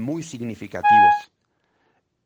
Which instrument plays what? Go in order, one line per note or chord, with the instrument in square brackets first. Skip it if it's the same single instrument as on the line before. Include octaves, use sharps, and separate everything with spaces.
[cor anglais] G#5